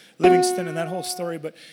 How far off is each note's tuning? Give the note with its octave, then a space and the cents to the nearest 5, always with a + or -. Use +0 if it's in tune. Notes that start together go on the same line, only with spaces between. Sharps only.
F#4 -30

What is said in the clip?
Livingstone and that whole story, but